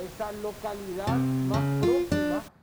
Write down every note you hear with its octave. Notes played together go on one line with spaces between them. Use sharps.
C3
C#3
F4
D4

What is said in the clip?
esa localidad más próxima